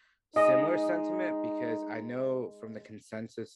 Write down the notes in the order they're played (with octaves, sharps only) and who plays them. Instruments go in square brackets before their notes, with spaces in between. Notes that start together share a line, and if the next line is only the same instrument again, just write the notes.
[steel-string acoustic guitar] G#3 [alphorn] D#4 [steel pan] D#5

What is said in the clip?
similar sentiment? Because I know from the consensus